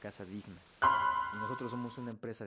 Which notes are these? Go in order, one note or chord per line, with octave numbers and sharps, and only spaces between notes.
B5 C6 F6 F#6